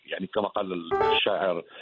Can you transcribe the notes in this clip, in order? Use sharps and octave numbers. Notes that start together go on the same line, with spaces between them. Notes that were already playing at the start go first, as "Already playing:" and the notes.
G4
A4